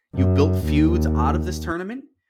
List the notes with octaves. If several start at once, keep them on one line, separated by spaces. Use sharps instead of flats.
F#2
D#2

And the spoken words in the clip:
You built feuds out of this tournament.